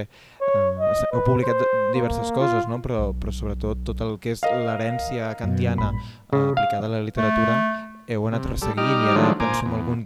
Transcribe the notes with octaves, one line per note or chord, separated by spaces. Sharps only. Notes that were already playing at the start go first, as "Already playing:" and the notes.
C#5
D#5
B4
C5
A#3
F4
B1
A#4 D#5 F5
F#2 B2
A1 G2 A#2 B5
C#3
F5
A3
C3
G3 A4
G3 D#4 G4 D#5 D6 F6
D#3 F3 F#3 G#3 A3 D4
A#2 C5 G#5 A#5 D6
E2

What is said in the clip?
eh, heu publicat diverses coses, no? però, però sobretot tot el que és l'herència kantiana eh, aplicada a la literatura heu anat resseguint i ara penso en algun